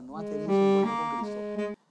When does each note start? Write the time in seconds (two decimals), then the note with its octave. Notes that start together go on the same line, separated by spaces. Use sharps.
0.10 G#3
0.47 G3
0.84 A#3
1.21 G#3
1.57 G#3